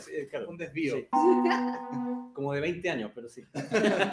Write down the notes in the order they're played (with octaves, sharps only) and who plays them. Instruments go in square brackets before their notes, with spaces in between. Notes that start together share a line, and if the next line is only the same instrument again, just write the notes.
[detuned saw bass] B3 [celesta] G5 A#5 C6